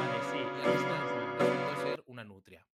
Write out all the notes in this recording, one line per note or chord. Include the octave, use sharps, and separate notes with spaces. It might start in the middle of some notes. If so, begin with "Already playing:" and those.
Already playing: C#3 F#3 B3 D4
C#3 F#3 B3 D4
C#3 F#3 B3 D4